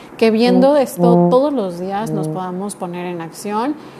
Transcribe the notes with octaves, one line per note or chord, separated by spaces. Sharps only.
F#3
F3
D#3